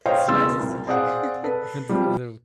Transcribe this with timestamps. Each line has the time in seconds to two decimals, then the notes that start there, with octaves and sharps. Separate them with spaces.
0.06 A4 C5 C#5 D#5 F5 G5
0.28 E2 C#3 C6 E6 A6
0.59 C2
0.87 C4 G#4 D5 F5 F#5
1.44 A4 B4
1.89 C3 F3 G3